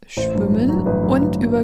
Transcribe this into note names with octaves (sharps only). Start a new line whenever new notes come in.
A1 C5
G2 F#3
A1
G2 F#3
A1 B4
G2 F#3
A1
F#3